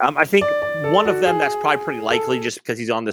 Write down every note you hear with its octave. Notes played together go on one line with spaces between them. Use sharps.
D5
D5
A4
F#4
G#4
A4